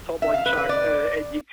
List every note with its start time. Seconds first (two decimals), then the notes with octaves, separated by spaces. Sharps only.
0.22 E5
0.34 F5
0.46 B4
0.57 B4
0.69 D5